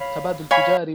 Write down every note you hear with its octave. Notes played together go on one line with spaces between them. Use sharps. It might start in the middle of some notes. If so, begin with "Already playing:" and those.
Already playing: C#5 F5 B5
C#5 F5 G#5 B5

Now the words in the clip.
تبادل تجاري